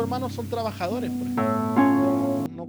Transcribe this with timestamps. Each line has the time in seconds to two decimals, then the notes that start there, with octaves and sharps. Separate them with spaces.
1.37 A2
1.76 C#4 F4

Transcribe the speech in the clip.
hermanos son trabajadores, por ejemplo. Yo no,